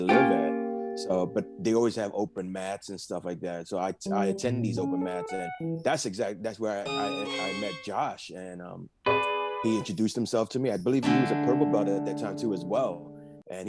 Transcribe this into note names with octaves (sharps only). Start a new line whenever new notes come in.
A#3 C#4 F4 G4
G3
A#2
C#4
A4
F#5
E3
C#3 D#6
C5 C#6
G#4 B4 D5
D3 G#3 A3 D4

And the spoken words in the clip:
live at. So, but they always have open mats and stuff like that. So I, I attend these open mats and that's exactly, that's where I, I, I met Josh and um, he introduced himself to me. I believe he was a purple belt at that time too, as well. And